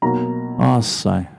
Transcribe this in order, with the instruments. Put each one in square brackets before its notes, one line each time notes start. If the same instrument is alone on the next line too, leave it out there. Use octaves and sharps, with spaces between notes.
[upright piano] B2 F#3 A#3 A#5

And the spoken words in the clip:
Ah, sy.